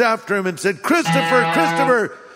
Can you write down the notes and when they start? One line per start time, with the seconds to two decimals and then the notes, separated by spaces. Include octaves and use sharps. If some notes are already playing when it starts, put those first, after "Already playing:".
1.06 E3